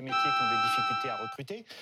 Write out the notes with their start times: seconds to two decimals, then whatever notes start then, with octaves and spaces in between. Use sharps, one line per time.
0.10 G5 E6